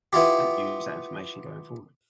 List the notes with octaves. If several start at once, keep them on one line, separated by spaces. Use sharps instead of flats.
B3 E4 F4 G4